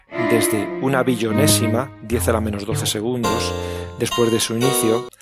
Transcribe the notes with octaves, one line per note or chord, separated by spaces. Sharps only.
D4 E4 F4 D#5
F3
G#2 G#3 D#4
F2
G#2 D3
F2 D4 F4 A#4 C5 A5
F5 A#5 C6
B3 D#4 F#4 A#4 F#5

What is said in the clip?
desde una billonésima, 10 a la menos 12 segundos, después de su inicio,